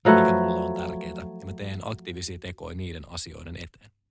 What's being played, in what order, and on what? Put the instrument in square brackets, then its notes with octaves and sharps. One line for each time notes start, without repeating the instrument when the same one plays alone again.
[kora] F3 F#3 A3 B4